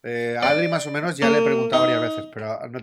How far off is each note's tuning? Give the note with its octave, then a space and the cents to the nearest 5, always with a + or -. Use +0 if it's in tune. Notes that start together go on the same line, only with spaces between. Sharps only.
D5 +15
A#3 -35
D#4 +25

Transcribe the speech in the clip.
Eh, a Adri más o menos ya le he preguntado varias veces, pero no he